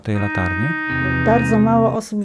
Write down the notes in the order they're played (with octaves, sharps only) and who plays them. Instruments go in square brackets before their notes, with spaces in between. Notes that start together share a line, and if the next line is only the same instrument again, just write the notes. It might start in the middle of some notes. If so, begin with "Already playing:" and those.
[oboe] D#4
[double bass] E2 [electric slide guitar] C3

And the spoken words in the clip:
tej latarni? Bardzo mało osób